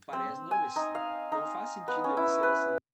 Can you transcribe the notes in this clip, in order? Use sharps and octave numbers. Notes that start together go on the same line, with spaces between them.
C4
G#5
D#4
F5
D#4
B3
C#4
E4
B4